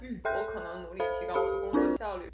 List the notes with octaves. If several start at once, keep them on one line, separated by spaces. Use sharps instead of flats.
A4 E5 G5 C6 F#6 G6
A4 C5 F5 B5
G4 A4 F5 B5
C4 D4 F4 A#4 C5 D5